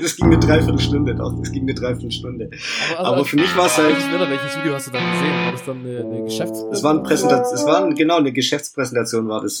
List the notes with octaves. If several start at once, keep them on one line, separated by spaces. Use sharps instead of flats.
A#1 E2
F2
B4 D#5
C#4
F3 B3
A2
C2
B3
D4